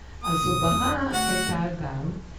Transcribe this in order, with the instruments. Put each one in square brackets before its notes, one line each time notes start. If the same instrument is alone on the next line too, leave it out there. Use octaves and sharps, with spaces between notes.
[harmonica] D#6
[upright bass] B2
F2 C#4
[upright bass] D2 [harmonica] F#4 F#5